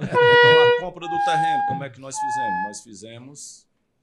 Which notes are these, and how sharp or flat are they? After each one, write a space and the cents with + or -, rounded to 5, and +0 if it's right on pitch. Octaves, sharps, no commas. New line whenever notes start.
B4 -40
G#5 -40
G#5 +45